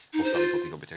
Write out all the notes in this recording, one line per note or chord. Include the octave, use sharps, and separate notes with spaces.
D#4
C5
F4